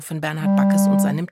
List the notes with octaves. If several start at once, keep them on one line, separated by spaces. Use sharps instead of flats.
G3